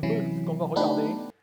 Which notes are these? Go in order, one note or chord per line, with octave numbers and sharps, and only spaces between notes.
C3 E3 F#3 C#4 E4
A3 B3 D4 D#4 G4 B4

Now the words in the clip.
peu ce qu'on va regarder,